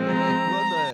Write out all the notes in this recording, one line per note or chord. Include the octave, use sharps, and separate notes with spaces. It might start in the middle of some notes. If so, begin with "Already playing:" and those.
Already playing: F3 G#3 C4
A#5